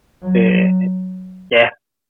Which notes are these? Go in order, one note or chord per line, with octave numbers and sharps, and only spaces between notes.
F#3